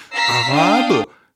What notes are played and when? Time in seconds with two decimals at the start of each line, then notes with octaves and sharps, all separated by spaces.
0.15 F5 A#5 E6 B6 C7
0.53 D4 F5 G5 D#6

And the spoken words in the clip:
arabes